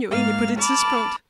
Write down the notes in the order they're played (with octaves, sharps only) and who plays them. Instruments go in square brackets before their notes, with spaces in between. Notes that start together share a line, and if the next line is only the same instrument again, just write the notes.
[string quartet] G#2 A#3 F5 F6
A5 B5 D6 F6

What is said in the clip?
jo egentlig på det tidspunkt,